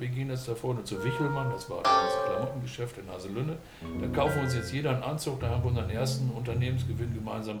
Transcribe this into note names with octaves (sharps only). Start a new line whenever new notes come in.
A#4
C#4 G4 A4 C5
E2 C#6
C2 F#2 B2
F2 F3 F6 G6 B6
A#1 F2 A2 C#3
C3 A3
G#1 F#2 C3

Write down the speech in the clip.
Wir gehen jetzt da vorne zu Wichelmann, das war damals ein Klamottengeschäft in Haselünne. Da kaufen wir uns jetzt jeder einen Anzug, da haben wir unseren ersten Unternehmensgewinn gemeinsam